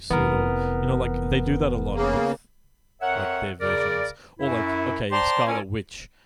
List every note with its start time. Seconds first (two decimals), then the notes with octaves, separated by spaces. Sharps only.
0.10 F1 E3 B3 A#4
1.95 C#3 A#3
3.01 F2 A#4 C#5 E5 F#5
3.60 E2 C#3 A#4 D5
4.39 F#2 E4
5.11 C5 D5 G5 A5 A#5 C6
5.47 C#4 F4 A4 A#4 D5 G#5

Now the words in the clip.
suit or you know like they do that a lot with like their versions. Or like okay scarlet witch.